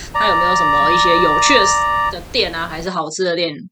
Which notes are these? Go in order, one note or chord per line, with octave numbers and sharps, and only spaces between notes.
D5 A#5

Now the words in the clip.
她有没有什么一些有趣的的店啊，还是好吃的店